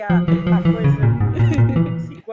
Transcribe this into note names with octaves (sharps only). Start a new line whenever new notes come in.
F3
E3
F3
E3
C#3
A#2
G#2
A#2
A#2
E3